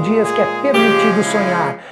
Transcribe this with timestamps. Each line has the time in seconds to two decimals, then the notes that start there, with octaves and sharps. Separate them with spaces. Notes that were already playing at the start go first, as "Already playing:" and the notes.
Already playing: A#2 G#3
0.23 G#4
0.73 C#3 F3 G#3 G4
1.24 E4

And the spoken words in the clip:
dias que é permitido sonhar,